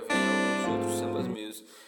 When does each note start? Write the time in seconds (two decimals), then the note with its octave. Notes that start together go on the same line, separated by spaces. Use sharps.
0.10 G3 C4 D4 E4
0.64 G#2 F3 A3 C4 F4
1.17 B2 F#3 B3